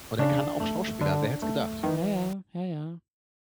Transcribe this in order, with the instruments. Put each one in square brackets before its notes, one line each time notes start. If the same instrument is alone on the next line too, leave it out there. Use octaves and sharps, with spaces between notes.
[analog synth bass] C#3 [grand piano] D4
[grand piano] A3
[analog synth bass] D3 [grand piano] D4
[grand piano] A3
[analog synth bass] D#3 [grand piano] E3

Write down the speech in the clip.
Und er kann auch Schauspieler, wer hätte es gedacht? Ja, ja, ja, ja.